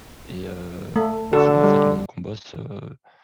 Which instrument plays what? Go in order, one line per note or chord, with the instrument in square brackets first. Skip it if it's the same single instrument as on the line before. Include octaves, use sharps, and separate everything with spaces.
[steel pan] A3
[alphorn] D3 [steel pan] F#4 A4
[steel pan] G3